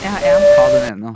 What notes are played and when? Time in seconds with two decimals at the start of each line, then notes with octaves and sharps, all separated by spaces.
0.21 D5